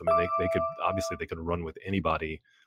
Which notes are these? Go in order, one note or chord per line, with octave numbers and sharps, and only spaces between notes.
E5 D6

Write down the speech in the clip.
I mean they, they could obviously they could run with anybody